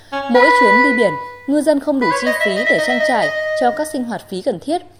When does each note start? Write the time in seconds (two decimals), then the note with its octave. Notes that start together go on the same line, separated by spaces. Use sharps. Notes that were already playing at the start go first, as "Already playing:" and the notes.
0.12 C#4
0.35 B4
2.02 B4
2.11 C#5
2.27 D#5
2.41 E5
2.56 D#5
2.66 E5
2.79 D#5
2.89 E5
3.00 D#5
3.22 D#5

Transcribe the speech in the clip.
Mỗi chuyến đi biển, ngư dân không đủ chi phí để trang trải cho các sinh hoạt phí cần thiết,